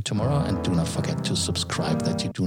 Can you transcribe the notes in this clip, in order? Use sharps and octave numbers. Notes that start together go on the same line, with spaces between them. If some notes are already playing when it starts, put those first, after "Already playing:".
E2 G#2 D3 E3 B3 C#4
C3 D#3 E3 G3 G#3
F2
G1 C2 D#3 E3 G3 A#3